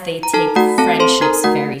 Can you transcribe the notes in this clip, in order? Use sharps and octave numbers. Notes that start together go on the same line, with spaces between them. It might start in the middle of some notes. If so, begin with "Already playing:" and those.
A#5
D#4 A4 A5
A3 F#4 F#5
C4 A4 A5
A4 C5 C6
D#4 A#4 A#5
A3 F#4 F#5